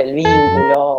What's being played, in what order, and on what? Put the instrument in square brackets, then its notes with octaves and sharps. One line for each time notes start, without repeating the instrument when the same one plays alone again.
[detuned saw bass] F2 [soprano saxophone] A4
[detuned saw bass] F#2
[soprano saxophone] A#4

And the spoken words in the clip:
el vínculo,